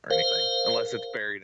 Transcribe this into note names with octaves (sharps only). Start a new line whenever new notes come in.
A#4 C5 F5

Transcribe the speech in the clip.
or anything, unless it's buried